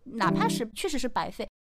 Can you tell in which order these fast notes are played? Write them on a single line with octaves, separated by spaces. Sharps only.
E4 E3 G3 D4